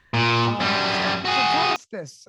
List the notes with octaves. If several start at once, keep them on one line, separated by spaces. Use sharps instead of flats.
A#2
F#2 G3
F#4 G#4